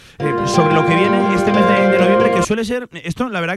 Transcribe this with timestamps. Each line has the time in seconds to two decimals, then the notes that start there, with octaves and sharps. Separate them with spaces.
0.20 A#3 F4
0.38 G3
0.53 A#3 G5
0.71 A#3
0.87 G3 F4
1.04 G3
1.20 A#3 F4
1.37 G3
1.47 G3
1.54 A#3 C5
1.76 G3
1.87 F4
1.98 A#3
2.20 A#3 F4